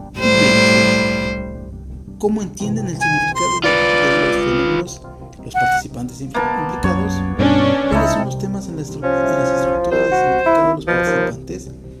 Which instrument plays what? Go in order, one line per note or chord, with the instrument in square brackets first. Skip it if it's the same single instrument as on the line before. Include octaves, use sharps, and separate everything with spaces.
[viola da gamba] A2 G3 C5
[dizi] G#5
C6
[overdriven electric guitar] F4 B4 [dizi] D5
[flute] F#5
[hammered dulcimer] A#3 B3 A5
[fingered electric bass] F#2 [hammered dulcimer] C#5
[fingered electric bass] G2 B2 [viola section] C#4 D4
[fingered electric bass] C#2 [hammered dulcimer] D#4 E4 A4
[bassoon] F3 [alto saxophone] C#4
[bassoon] C2 [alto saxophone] C5
[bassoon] F#4
E4
[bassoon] B2 [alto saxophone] F3
[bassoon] D#2